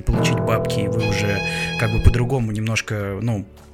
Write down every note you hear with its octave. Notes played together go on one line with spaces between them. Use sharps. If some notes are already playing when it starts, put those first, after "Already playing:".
E1 B2 E3
G#5